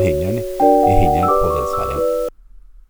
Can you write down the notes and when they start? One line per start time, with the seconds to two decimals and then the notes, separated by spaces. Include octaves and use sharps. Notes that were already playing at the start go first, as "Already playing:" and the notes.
Already playing: F#4 C#5
0.60 D4 F#4 A#4 D5 G5
0.83 F#5
1.06 F#5
1.23 E6
1.28 G4 B4 D5 D6
1.50 C#6
1.73 E6
1.96 E4 B4 D5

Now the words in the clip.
hendene i hendene på lensherren.